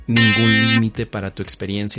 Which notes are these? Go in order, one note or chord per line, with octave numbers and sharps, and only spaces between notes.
C4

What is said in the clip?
ningún límite para tu experiencia